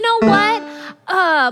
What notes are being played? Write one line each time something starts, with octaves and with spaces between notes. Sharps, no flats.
A3
E3
D4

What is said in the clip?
know what? Uh,